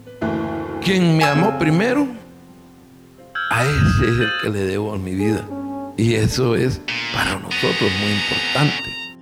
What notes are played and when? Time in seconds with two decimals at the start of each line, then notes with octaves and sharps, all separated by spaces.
0.21 F#1 D2 E3
1.21 G#5 E6
1.35 C#3 C4 C#4
3.35 E6 F6 G6 G#6
3.51 D#6 G#6 D#7 E7
4.03 G#6
4.20 G6 A6 D#7 F#7
5.19 G#4
5.50 C#4
6.89 A#2
7.52 B3 C#4 A#5